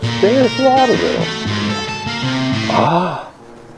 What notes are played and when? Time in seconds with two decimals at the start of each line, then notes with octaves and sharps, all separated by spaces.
0.03 A#2
0.44 A#4
0.77 D#4
0.93 E2
1.21 A3
1.47 G#2
1.70 A4
1.89 A5
2.07 A#3
2.22 C3
2.53 A2